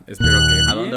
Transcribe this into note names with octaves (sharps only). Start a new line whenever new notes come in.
D#2 A#2 F#6